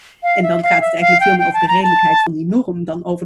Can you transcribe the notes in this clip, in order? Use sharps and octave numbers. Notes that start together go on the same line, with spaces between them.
F5
E5
F5
E5
F5
G5
G5
A5
A#5
A5